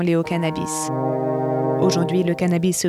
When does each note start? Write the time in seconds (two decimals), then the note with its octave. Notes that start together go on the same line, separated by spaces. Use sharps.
0.23 D#3
0.88 C3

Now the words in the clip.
liée au cannabis. Aujourd'hui, le cannabis se